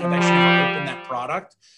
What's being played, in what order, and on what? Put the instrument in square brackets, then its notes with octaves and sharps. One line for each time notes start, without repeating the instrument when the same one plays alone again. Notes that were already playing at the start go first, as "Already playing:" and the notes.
Already playing: [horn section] F3
[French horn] G3